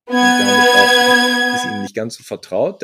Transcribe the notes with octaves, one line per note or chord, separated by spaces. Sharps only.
B3 G#6